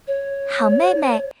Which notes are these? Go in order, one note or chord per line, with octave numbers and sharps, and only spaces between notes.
C#5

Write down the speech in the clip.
：“好妹妹，